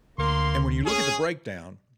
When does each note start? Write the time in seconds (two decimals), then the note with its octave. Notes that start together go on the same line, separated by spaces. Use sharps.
0.18 D2 A#3 C6
0.85 C#4 G#4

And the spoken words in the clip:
And when you look at the breakdown,